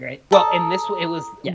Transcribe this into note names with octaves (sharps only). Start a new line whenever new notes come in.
A4 A#5 D#6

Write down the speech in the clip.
right? well. In this, it was Yeah.